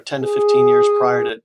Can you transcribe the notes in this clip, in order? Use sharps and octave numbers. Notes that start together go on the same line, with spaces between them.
G#4